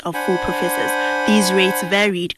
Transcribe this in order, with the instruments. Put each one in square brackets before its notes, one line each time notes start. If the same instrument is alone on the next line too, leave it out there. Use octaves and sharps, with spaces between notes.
[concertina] D4 C5 F#5 G#5 B5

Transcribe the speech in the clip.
of full professors. These rates varied